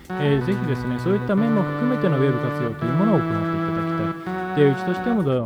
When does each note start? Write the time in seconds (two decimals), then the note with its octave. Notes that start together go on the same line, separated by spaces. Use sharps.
0.10 F#3
0.25 A3
0.41 B2
1.37 D3
2.81 E3
4.27 F#3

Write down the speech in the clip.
えー、ぜひですね、そういった面も含めてのウェブ活用というものを行っていただきたい。で、うちとしても